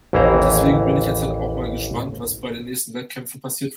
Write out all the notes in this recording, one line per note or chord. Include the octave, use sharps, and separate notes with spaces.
A1 D#2 E3 E4 C5 A#5